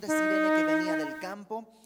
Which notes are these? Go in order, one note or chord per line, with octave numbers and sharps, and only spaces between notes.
D#4